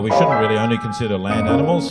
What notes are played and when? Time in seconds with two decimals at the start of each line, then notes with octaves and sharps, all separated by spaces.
0.10 G4 C#5 D#5 F5 G#5 B5
0.29 G#5 D6 E6 G6 B6
1.29 F#1 D#5 D#6 C#7
1.49 A#3 C#4